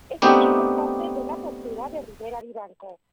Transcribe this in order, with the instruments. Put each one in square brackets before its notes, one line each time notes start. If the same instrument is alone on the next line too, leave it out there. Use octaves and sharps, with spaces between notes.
[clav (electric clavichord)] A3 B3 C4 D4 D#4 G4